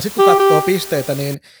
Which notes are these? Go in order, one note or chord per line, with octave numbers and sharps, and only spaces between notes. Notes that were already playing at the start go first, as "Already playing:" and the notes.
G4
G4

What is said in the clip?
sitten kun katsoo pisteitä, niin